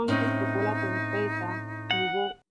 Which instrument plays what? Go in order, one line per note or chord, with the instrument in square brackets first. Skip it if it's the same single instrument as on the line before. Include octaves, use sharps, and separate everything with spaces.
[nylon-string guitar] A2 C4 C#4 [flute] D#4
[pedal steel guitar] F#5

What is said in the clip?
ángel tocó la trompeta y hubo